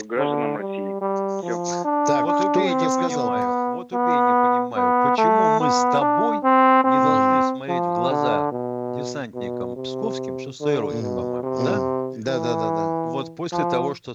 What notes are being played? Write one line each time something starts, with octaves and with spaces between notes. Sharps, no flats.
D3
G3
G3
F3
D4
D4
C4
B3
B3
B3
A3
B3
D4
C4
C4
F3
D3
B2
B2
C3
D3
B2
C3
E3
F3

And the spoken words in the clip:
гражданам России. Все. Так, вот кто убей, это не сказал? Понимаю, вот убей, не понимаю, почему мы с тобой не должны mm. смотреть в глаза десантникам псковским, шестой роте, mm. по-моему, mm. да? Да, да, да, да. Вот после того, что